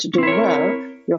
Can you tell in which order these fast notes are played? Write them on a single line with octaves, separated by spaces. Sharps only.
C#4 C4 E4 C#5 A#4